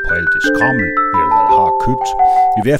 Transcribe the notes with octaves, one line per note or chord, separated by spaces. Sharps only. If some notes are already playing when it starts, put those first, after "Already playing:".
Already playing: G4 G6
F#6
F#6
D4 A4 C5 G6
A6
B6
E6
B5
A5
G4 C5 A5
G5
F#5
F#5